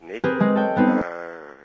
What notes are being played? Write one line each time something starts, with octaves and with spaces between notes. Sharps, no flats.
C4 G4 G#4 A#4 B4
G#3 C4
A4 C#5 G5
G3 B3 C4 D#4